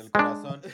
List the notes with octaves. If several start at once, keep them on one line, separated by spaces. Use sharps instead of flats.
G#3 D4